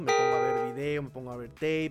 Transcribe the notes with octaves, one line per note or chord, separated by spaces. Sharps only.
G#4 A#4 G5 B6